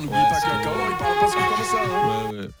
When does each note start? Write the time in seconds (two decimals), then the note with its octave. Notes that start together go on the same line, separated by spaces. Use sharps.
0.12 G#5
0.42 A#4
0.72 F#4
1.02 G#4
1.32 F#4
1.61 F#4
1.91 G#4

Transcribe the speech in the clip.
N'oubliez pas c'est qu'à Cahors, moi. il parle presque comme ça. hein. Ouais, ouais.